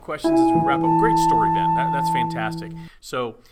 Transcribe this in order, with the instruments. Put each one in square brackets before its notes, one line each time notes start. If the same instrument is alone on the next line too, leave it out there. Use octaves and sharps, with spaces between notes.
[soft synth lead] E4 [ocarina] G#5
[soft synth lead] E3
[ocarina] A5